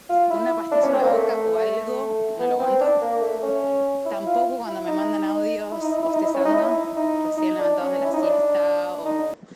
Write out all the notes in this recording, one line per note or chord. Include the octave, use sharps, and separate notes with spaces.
F4
E4
D4
C#4
C4
A#3
A3
A3
B3
C4
D4
A#3
A3
C#4
E4
F4
E4
D#4
E4
D#4
E4
E4
D#4
E4
C#4
D#4
E4
D#4
D#4
D4
C#4
E4
D#4
D4
D#4